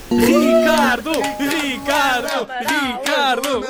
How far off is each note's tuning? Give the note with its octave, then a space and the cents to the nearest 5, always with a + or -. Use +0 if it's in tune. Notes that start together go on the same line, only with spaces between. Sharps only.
A#3 +35 F4 +25 A5 +0
D#5 -30 G#5 +5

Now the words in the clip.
Ricardo, Ricardo, Ricardo.